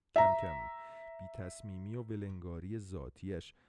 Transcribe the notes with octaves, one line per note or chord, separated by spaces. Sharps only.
E5 A#5